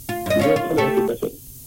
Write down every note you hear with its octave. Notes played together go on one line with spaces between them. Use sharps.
F4
F#2 D#5
C#4 F4 C#5
F4
A3 G4 A4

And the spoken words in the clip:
y diera todas las explicaciones.